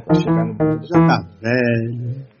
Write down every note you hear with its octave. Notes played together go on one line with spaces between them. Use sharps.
D#3 F3
E3
D#3
E3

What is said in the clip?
Pra chegar no burro. Já tá velho.